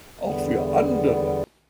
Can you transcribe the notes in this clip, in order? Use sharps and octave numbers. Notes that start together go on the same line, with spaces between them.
E2 D3 G3 B3